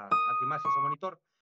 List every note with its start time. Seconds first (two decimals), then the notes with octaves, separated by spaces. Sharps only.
0.11 D#6
0.65 C#6